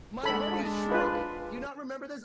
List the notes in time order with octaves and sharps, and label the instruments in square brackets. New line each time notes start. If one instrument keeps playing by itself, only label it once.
[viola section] G#3 D4 [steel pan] A4 B5
[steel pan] F4 B4